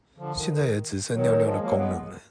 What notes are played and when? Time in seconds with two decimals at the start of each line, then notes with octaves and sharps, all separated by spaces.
0.18 D3 F3
0.35 D#3
0.51 D#3
1.14 D#3 F#3
1.45 F3 G#3
1.61 F#3 A#3
1.77 G#3 B3